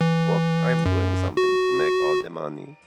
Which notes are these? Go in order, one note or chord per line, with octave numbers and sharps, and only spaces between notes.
E3
F#2
F#4